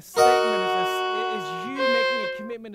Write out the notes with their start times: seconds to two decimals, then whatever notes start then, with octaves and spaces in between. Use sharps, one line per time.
0.17 F#4 A#4 D#5 F#5
1.77 C5